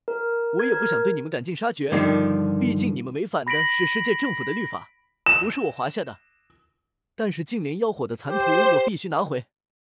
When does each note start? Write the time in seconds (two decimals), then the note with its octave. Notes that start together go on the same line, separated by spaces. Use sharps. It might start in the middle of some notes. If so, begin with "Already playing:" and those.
0.08 A#4
0.59 G#6
0.72 A#4
1.92 G2 D3 D#3 F3
3.47 B5 A#6 B6 D7 F#7
5.26 E7
8.26 G4 C5